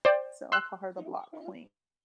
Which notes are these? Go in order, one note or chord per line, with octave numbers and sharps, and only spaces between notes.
C5 D5 G5
C6 E6 F#6